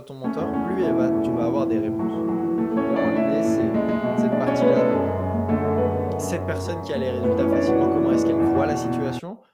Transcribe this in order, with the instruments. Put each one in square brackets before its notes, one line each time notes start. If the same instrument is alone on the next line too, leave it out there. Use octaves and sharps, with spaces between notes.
[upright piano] A3 C#4
E2
A3 C#4
A3
B2 E3 E4
A3
E2
B2
E3
A2
A2
A2
F#3 A3 F#4
E3
E3 F#3 F#4
E3
E3 A3 A4
A3
C#4 C#5
A3
D4 D5
A2
A3 E4 E5
E3
A2
A2
G#3
G#3
B2
G#3
G#3 D4 D5
B2 C#4 C#5
G#3 B3 B4
G#3 A3 A4
F#2
F#2
F#2
G#3
D3 A3 A4
F#2
G#3 B3 B4
F#2
F#2
F#2
F#2
F#2
F#2
F#2
A3
F#2
A2 B3 B4
E3 C#4 C#5
E3 D4 D5
E3 F#4 F#5
E3 F#4 F#5
E3
G#3
E3
E2
E2
B2
B2